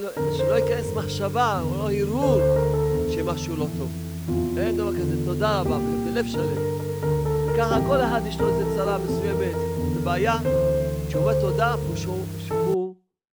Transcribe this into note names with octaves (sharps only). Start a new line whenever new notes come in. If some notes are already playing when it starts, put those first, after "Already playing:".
F2 D3 A#4
C5
A#4
G2 D3
E2 D3
D2 D3 C5
C5
A#4
A4
E2 D3
F2 E3
E2 C3 E3 F4
E2 D3
C2 A#2 G4
G2 D3 A#4
A#4
A#4
D2 D3 A#4
A4
A#4
C2 C3 E3 G4
C2 C3 E3 A#4
A4
G4
F2 C3 E3 A4
A#4
A#4
E2 D3
D2 C3 E3 C5
D2 D3 C5
A#4
G2 E3
E3 A4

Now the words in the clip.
שלא ייכנס מחשבה או לא הרהור שמשהו לא טוב. אין דבר כזה, תודה רבה, ב- בלב שלם. וככה כל אחד יש לו איזה צרה מסוימת, איזה בעיה, שהוא אומר תודה, שהוא, שהוא